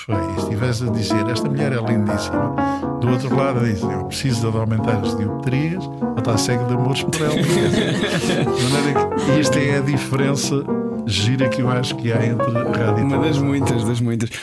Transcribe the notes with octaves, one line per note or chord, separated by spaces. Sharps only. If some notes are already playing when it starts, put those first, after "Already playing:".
F#1 E4
F#2 D#3 G3 A#3
F#1
F#2 D#3 G3 A#3
A1 E4
G#2 F3 A3
A1
G#2 F3 A3
F1 D#4
E2 C#3 D4
F1 C#4
E2 C#3
E1 C4
D2 C#3 F#3 A3 C4
E1 A#3
D2 C#3 F#3 A3
F1
D#2
C#3
F1
D#2 C#3
B3
E2 A#3
C#3 E3
E2
C#3 E3
D#2 B3
C4
C#3 F#3
C#4
D#2 B3
C#3 F#3
F2
C3 E3
F2 F4
C3 E3
F2
C#3 F#3 A#3
F2 G4
C#3 F#3 A#3
F#2 G#4
A4
D3 G3
C5
F#2 C5
D3 G3
C2
B2 G3 A#3
C2
B2 G3 A#3
D2
D3 G3
D2 C5
D3 G3
C2
C3 D#3 G#3
C2 C#5
D5
C3 D#3 G#3
G1 G#4
F#2 C#3 E3
G1
F#2 C#3 E3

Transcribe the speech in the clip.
feia e estiveres a dizer esta mulher é lindíssima, do outro lado dizem, oh, precisa de aumentar as dioptrias ou está cego de amores por ela. e isto é a diferença gira que eu acho que há entre rádio Uma das muitas, das muitas.